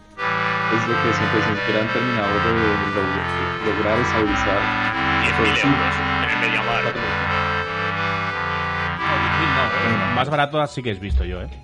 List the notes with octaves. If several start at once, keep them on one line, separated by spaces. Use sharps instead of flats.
A2 E3 G3 G4 B4
G2 D3 F3 A4 C5
B4 D5
B2 G3 B4 D5
A4 C5
F2 D3 F3 A4 C5
G4 B4
F2 C3 F3
F4 A4
F2 D3 G3
E4 G4
A2 G3 C4
B3 D4
E2 D3 G3 C4 E4
B3
E2 D3 G3 C4
C4
B2 G3 B3 D4
A4 C5
F2 D3 G3 B4 D5
A4 C5
G2 E3 G3
G4 B4
F2 D3 F3
F2 D3 G3 E4 G4
G4 B4
G2 E3 G3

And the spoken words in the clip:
es lo que siempre dicen, que han terminado de log- lo- lograr estabilizar 10.000 Reproducir. euros en el MediaMarkt. 4K. No, 10.000 no, A pero más barato sí que he visto yo, ¿eh?